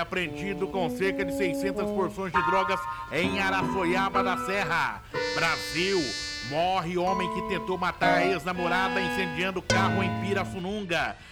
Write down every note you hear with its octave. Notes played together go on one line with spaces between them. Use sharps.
D3
B3
C#4
G#3
A#5 C6 D#6 F6 A6
F#2
E2 B5
B3 E6
D4 A#4 B4
A3 B5 C6
E3 C#4 D#5 F5
B3 G#5
F#2 A2 G#3 B4 C5 F5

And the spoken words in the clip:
apreendido com cerca de 600 porções de drogas em Araçoiaba da Serra. Brasil. Morre homem que tentou matar a ex-namorada incendiando carro em Pirassununga.